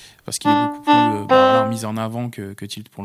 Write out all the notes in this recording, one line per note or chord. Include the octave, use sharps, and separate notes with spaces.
D4
D4
C4